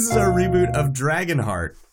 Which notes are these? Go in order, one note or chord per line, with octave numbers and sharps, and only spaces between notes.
D2 B2 F5